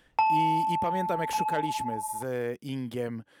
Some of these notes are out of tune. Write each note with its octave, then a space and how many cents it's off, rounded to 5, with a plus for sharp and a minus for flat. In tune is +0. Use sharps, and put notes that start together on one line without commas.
A5 -5
A5 -40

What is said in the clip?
I, I, pamiętam, jak szukaliśmy z Ingiem,